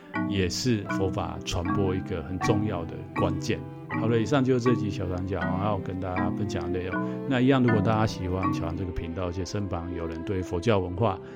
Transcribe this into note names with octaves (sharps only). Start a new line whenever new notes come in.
G#2 F#3 B3 D#4
B2 F#3 D#4
C#3 G#3 B3 D#4
F#2 C#3 B3 D#4
C#3 B3 D#4
G#2 D#3 B3 D#4
C#3 B3 D#4
D#3 F#3 B3
B2 G#3 B3 D#4
B2 F#3 D#4
F#2 D#3 F#3 C#4
C#3 B3 D#4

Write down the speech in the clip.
也是佛法传播一个很重要的关键。好了，以上就是这集小长讲，然后跟大家分享的内容。那一样，如果大家喜欢小禅这个频道，而且身旁有人对佛教文化